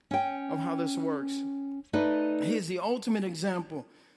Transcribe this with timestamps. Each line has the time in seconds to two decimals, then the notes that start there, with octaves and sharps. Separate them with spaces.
0.11 C#4 G5
1.93 A3 D#4 B4 D5